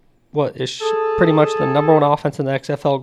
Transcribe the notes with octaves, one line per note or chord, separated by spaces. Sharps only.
G#4 A4